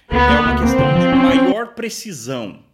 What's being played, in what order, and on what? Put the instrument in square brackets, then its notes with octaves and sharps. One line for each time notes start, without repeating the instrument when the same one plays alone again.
[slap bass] D2 [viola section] B3
[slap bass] A#3
D2
[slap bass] A#3 [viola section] C4
[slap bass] D3
F3
C#4
C#4